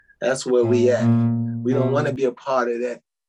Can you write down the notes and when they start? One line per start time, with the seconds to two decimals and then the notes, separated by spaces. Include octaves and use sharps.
0.63 A2
0.99 A#2
1.72 B2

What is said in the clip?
That's where we at. We don't want to be a part of that